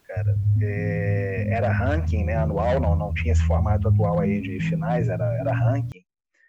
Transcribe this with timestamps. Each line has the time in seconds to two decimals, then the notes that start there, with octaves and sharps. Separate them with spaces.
0.16 G#2
0.36 G#2
0.56 B3
0.77 E3
0.97 G#2
1.17 B3
1.37 G#2
1.57 G#2
1.77 E2
1.97 D#3
2.18 F#3
2.38 D#3
2.58 E2
2.78 E2
2.98 E2
3.19 E2
3.39 E3
3.59 G#2
3.78 G#2
3.99 E3
4.19 G#3
4.40 C#4
4.60 E3
4.79 E3
5.00 A#2
5.20 A#2
5.40 C#4
5.60 A#2